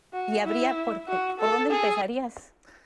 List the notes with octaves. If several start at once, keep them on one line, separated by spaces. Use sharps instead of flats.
F#4
E4
F#4
A4
G#4